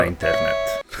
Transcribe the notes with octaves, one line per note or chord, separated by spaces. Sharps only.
C#5 E5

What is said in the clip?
na internet.